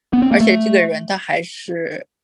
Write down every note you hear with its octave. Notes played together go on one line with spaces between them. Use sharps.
B3
C4
A#3
A3